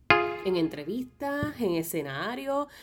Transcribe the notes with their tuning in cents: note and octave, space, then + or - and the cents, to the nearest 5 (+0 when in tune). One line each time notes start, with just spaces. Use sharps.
F4 +0 G#4 +0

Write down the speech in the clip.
en entrevistas, en escenarios,